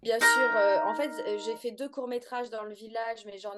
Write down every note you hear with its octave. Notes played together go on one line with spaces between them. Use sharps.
D#4 A#4 A#5